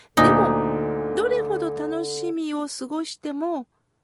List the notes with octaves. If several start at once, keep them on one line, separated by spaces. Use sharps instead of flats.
D2 A#2 D3 D#4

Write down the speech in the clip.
でも、どれほど楽しみを過ごしても、